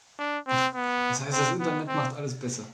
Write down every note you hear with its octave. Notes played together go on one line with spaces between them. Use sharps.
D4
C4
B3
C4
B3
C4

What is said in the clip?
Das heißt, das Internet macht alles besser.